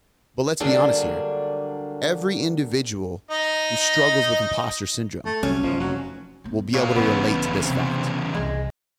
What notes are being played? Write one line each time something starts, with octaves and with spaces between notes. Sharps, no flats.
D3 F#3 G3 A#3 D4 G#4
D#4 D#5
A3
C2 F#3 G3 C#4
F#1 G#2 F3
F1 F#3
D1 B3
A#2 A3 C#5
G1 E2 C#3 B3
C3 F3 C4
C2 F2 G#3